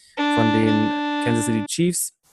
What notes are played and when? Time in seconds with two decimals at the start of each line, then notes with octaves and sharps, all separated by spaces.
0.17 D4
0.65 D4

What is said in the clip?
von den Kansas City Chiefs.